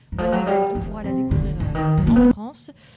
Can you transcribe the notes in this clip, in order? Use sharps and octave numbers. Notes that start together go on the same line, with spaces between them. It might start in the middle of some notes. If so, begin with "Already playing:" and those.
E3
F3
F#3
G3
F3
C3
D3
D3
D#3
F#3
A#3
B3